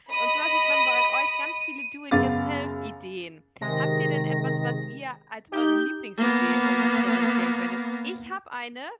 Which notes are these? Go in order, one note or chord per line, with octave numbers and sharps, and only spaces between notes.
D#5 B5 D#6 D#7
F#2 C#3 B3 F5 D6 A6
C3 D#3 G#3 A#6
D#4 G4 G6
A#3 B3